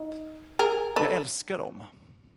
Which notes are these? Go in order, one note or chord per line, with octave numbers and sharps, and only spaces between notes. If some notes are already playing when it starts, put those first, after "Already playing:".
Already playing: D#4
G#4 A#4
A4 B4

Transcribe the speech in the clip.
Men jag älskar dem.